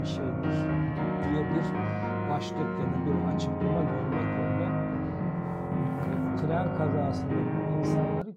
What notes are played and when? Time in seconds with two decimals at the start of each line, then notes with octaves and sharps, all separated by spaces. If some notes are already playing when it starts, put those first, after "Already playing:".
Already playing: G#1 F#2 D#3
0.17 G#1
0.43 F#2 D#3
0.69 D#2
0.96 D#3 F#3 A#3 D4
1.22 D#2
1.49 D#3 F#3 A#3 D4
1.75 G#2
2.02 F#3 A#3 F4
2.28 G#2
2.54 F#3 A#3 F4
2.81 F2
3.07 D3 F3 G#3 D#4
3.34 F2
3.60 D3 F3 G#3 D#4
3.87 G#1
4.12 G#2 D#3
4.39 G#1
4.66 G#2 D#3
4.92 F1
5.19 F2 F3
5.45 F1
5.71 F2 F3
5.98 G#1
6.24 G#2 F#3
6.51 G#1
6.77 G#2 F#3
7.03 F1
7.29 F2 D#3 G#3 D#4
7.56 F1
7.83 F2 D#3 G#3 D#4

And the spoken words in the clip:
bir şeydir diye bir başlık ya da bir açıklama görmek yerine bu tren kazasında bu insanları